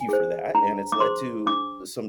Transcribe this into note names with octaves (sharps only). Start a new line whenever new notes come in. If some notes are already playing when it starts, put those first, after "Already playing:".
Already playing: G#5
G#4 C5
D4 A#5
D6
G#4 C5 C6
D4 D6